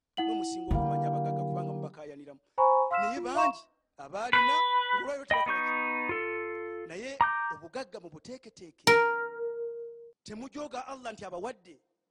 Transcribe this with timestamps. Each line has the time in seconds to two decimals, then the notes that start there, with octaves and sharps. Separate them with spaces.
0.17 E4 F#5 F#7
0.71 D3 F#3 G3 A#3
2.58 C5 G#5 A#5 B5 C#6
2.91 F5 C6 E6 F6 B6 E7
3.17 F4
3.35 E5 F5 A#5 C6 C#6 E7
4.33 B4
5.31 D#5 G5 B5
5.46 B3 D#4 C#6 G6
6.09 F4 A4
7.21 A#5 D6 G6
8.87 A#4